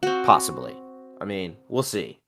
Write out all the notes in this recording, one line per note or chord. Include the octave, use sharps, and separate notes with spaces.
C4 F#4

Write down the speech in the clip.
possibly. I mean, we'll see.